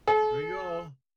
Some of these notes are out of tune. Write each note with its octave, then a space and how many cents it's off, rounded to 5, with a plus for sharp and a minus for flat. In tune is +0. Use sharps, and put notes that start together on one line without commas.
A4 -45